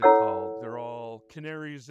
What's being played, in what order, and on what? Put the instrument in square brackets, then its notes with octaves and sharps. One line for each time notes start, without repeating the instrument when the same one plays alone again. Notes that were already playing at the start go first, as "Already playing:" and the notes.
[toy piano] E4 A4 C#5 F#5 E6